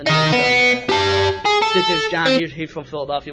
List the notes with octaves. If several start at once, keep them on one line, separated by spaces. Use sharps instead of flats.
D#3 D#4
B3
G4 A5
G#4
A4
C4